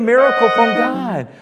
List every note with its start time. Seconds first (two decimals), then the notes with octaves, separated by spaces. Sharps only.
0.18 C5 D#5 F#5
0.38 C5
0.56 A3
0.75 D#4
0.94 F#3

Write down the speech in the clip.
miracle from God.